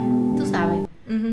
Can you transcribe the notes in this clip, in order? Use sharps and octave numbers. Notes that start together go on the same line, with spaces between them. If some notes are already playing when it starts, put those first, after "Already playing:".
Already playing: B2 G#3 B3 G5 A5
G2 D3 G3
A5